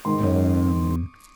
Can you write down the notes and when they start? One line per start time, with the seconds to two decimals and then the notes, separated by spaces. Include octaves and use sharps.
0.05 G#2 D#3 C6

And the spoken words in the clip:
um,